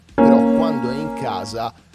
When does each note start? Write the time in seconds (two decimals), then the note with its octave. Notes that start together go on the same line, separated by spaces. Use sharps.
0.18 A#3 C#4